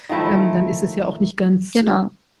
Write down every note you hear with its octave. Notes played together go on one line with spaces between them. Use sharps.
D#3 F3 A3 E4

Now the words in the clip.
ähm, dann ist es ja auch nicht ganz genau.